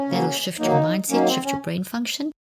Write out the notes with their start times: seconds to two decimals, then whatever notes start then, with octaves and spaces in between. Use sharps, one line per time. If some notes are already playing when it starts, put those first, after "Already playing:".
Already playing: C#4
0.09 C#3 F#3 A#3
0.59 D#3 F#3 A#3 D#4
1.09 D#3 F#3 A#3 C#4
1.28 C4
1.44 C#4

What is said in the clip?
That'll shift your mindset, shift your brain function.